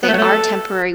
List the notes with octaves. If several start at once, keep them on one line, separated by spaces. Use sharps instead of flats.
B3
A3
F#3
A3
A4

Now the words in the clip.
They are temporary.